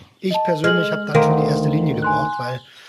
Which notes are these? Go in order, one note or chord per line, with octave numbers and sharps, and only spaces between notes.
D#5 A5
G#3 F6 F#7
D2 D#3 A#4 F5 C6
G#5 C6 F#6